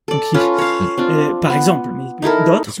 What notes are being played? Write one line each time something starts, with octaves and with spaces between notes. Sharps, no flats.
A4 D5
C#4 F4 A4 B4
C#5 F5
C4 D4 F4
B3
D#4 E4 A4 A#4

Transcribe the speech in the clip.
Donc, hmm. euh, par exemple, mais d'autres.